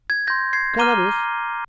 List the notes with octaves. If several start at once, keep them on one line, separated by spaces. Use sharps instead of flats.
G#6
C6 G6 A#6
G#6 C7
A#5 D6 F6 D#7 G7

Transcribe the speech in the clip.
Cada vez